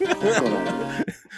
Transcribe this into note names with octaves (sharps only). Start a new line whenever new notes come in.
G3 D#4 G4
C#3 F4 G#4
C#3
A#3 D#4 G4
A#3 C#4 F4
C#3